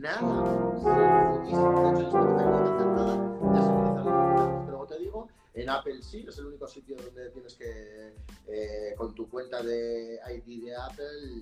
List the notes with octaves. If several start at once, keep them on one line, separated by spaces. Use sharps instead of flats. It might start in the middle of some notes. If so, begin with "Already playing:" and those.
C2 C3 F3 A#3
C#2 C3 E3 F#4 G#4
F2 D3 F3
F#2 D3 G3 B3 F4 G4
E4 F#4
A#2 G3 A#3
F#2 C#3 E3 G3
C#2 C#3 F3 F4 G4